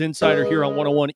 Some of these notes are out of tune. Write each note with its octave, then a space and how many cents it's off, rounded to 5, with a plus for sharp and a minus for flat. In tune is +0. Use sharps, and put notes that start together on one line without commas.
G#3 -20 B4 -25 D#5 +0